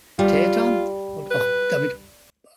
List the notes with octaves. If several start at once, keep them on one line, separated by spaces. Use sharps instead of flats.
G3 F4
B4